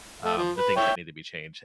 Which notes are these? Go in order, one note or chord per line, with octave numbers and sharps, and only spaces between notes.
A3
F3
B4
C#5 E5 G5